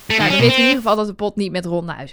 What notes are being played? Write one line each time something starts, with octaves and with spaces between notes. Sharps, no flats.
A3
D#3
C#4
B2
C4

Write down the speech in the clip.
Nou, dan weten we in ieder geval dat de pot niet met Ron naar huis